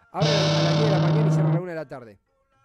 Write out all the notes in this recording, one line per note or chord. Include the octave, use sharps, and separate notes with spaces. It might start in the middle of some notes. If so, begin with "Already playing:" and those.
D#3 D#4 E4 D5